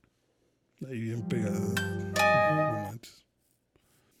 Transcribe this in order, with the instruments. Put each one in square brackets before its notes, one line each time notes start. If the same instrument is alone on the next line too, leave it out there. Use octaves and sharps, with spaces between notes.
[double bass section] G2 F3 G3
[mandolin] G6
[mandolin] D5 G#5 [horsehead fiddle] D#5
[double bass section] D#3